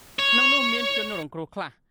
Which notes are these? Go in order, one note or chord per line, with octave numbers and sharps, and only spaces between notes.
C#5